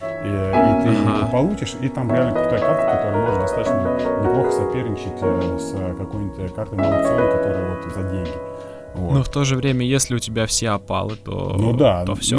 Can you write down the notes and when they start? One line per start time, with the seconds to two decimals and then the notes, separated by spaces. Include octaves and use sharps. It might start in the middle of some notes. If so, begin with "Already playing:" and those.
Already playing: E3 C#5 E5
0.53 B2 A#3 C#4 E5 G#5
2.09 E3 B3 D#4 C#5 E5
2.35 B4 D#5
2.61 C#5 E5
2.79 E5
2.87 D#5 F#5
3.14 A#4
3.26 B4
3.39 C#5
3.52 D#5
3.65 B2 F#3 C#4 C#5 E5
3.85 B4 D#5
3.97 D#5
4.05 A#4 C#5
4.25 F#4 A#4
4.37 A#4
4.44 G#4 B4
5.22 E3 A#3 C#4 A#4 C#5
6.78 E3 G#3 C#4 E5
6.92 D#5
7.05 C#5
7.18 B4 D#5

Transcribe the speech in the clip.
и, и ты ага. его получишь, и там реально крутая карта, которая может достаточно неплохо соперничать э, с какой-нибудь картой на аукционе, которая вот за деньги. Вот. Но в то же время, если у тебя все опалы, то, ну, да, то все.